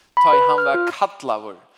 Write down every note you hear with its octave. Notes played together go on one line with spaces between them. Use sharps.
B5
B4
F6
F4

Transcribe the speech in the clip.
Ta i han var kattlaver